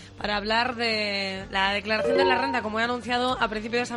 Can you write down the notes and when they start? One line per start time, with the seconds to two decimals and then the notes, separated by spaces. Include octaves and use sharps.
1.99 D5
2.04 A#4
2.10 C#5
2.15 F#4
2.21 A#5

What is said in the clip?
para hablar de la declaración de la renta, como he anunciado a principio de esta